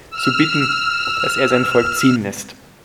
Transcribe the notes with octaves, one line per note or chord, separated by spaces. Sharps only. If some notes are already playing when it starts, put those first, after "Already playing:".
E6 F6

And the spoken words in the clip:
zu bitten, dass er sein Volk ziehen lässt.